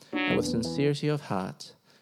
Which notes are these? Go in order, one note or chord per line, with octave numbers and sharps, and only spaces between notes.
F#3 D4
E2
B3
E3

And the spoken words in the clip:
and with sincerity of heart,